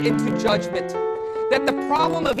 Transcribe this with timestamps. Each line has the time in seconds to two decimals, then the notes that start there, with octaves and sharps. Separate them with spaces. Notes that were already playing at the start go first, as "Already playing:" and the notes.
Already playing: D3
0.10 A3
0.31 F3
0.52 F3
0.73 F#4
0.94 A4
1.15 A4
1.35 A4
1.57 C#4
1.78 F#4
1.99 E3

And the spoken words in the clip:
into judgment. That the problem of